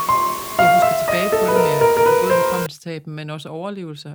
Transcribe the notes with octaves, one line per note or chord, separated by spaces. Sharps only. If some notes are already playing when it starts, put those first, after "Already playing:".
Already playing: C#6
C6
F5
E5
D#5
A4
B4
A#4
A#4
A#4
B4
C5